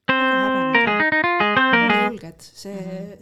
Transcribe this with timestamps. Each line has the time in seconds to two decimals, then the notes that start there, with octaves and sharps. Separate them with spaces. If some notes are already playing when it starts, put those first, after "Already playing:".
0.09 C4 C5
0.75 A#3 A#4
0.87 G#3 G#4
1.00 D#4
1.12 D#4
1.24 F4
1.40 G#3 G#4
1.57 C4 C5
1.73 A#3 A#4
1.89 G#3 G#4